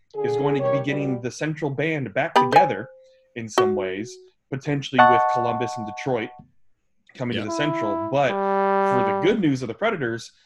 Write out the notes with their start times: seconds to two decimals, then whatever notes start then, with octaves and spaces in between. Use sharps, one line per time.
0.14 D3 G#4
0.59 D#3 G3 G4 C#5
0.87 B2 G3
2.36 B3 G4 B5
2.52 C5 G#5
3.58 F#4
4.99 D#5 F#5 A5 C#6
7.48 E4
8.30 G3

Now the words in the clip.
is going to be getting the central band back together in some ways, potentially with Columbus and Detroit coming Yeah. to the central. But for the good news of the Predators,